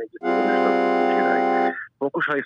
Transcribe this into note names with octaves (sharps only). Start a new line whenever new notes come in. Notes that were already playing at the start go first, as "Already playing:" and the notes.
G3 C4 F4 G#4 F5 F#5